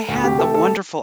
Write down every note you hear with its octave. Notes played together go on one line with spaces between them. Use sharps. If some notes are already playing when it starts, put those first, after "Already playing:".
Already playing: A4
D2
C3 G4
A3 A4
A4